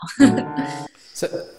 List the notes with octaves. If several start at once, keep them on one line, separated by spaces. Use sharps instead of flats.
A#2 D3 F#3 A3
D#3
D3
C#3